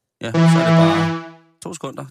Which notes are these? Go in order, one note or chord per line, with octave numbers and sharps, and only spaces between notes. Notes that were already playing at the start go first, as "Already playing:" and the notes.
E3